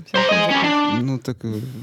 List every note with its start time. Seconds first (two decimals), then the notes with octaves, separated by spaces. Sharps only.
0.15 C5 A#5
0.29 D#5 G#5
0.51 G3 C#4
0.64 D4